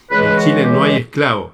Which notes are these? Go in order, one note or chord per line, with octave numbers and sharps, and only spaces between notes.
C#2 C#3 E3 G#3 B4
F#4
G4